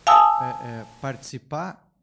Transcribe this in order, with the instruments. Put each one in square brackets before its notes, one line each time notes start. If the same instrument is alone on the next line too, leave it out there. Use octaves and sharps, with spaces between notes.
[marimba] F5 G#5 A5 D#6 E6